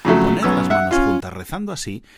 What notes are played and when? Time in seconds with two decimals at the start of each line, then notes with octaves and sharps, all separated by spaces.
0.05 F2 C#3 F#3 A3
0.43 B1 B3 C#4 E6
0.70 E5 F#5
0.91 C#4 F4